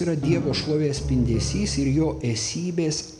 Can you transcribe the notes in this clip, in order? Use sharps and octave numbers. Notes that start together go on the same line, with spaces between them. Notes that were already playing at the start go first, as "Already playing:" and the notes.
Already playing: F#2 D3
C#3 C#4
A2 A3
F#2 F#3
F3
D3
C#2 C#3
F3
D3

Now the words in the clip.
yra Dievo šlovės spindesys ir jo esybės